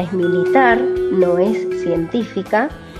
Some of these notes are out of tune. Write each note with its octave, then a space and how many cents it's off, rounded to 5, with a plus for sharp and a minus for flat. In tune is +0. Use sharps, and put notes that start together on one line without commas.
F#4 -15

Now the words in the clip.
es militar, no es científica